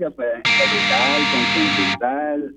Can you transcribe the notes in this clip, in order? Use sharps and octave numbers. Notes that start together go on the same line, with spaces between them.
G2 A#3